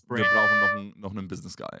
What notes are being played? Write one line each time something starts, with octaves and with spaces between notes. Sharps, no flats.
D5